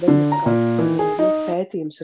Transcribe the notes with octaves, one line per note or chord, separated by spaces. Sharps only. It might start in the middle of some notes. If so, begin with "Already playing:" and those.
D3
A#5
A#2
E3
G#4
D#4